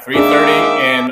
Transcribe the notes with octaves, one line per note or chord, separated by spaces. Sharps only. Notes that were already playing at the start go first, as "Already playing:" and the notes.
D#3 G#3 A#3 D4 G#4 E5 D6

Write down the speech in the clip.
3:30 in